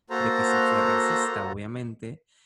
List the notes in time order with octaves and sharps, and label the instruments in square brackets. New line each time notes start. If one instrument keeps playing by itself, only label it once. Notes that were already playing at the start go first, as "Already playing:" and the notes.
[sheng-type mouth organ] A#3 F#4 A4 C5 A#5